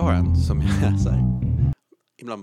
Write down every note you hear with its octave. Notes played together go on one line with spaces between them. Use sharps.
F2
E1
D2
G2
B1
D#1
C#2